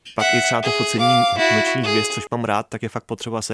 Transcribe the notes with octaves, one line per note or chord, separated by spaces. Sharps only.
E5 F#5
G#4
F5 D6
E4 F#4
G#4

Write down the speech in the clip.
pak i třeba to focení nočních hvězd, což mám rád, tak je fakt potřeba se